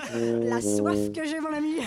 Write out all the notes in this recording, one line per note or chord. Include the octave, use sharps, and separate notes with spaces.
A#2
G#2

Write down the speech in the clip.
La soif que j'ai, mon ami.